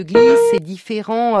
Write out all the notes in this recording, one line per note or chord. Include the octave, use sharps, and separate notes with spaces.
A#4